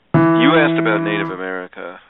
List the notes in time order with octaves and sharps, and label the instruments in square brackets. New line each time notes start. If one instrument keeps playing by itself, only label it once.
[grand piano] E3